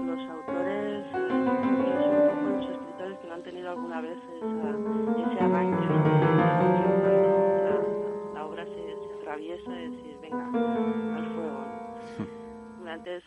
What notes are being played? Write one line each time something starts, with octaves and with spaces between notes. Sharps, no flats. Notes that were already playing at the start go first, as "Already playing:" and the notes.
Already playing: C4
C#4
F#4
C4
B3
C4
C#4
D4
D4
D4
C4
B3
A3
G#3
A3
A#3
B3
F#3
E3
D#3
D#3
E3
F3
F#3
G3
G3
G#3
B3
B3
A#3
A3